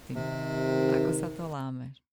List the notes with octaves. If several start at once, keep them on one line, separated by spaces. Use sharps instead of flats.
C3 D#3